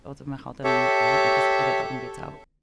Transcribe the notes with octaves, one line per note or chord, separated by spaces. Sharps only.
G4 A4 C#5 E5